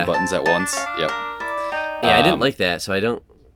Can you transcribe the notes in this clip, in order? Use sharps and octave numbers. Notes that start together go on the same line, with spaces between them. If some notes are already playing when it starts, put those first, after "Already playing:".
Already playing: C4
A5
D#4 A5
D4
C#4 F5
D4
A#4
E4 D5
D#4 G5
D#4 G5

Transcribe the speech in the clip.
two buttons at once. Yep. Yeah, I didn't Um, like that, so I don't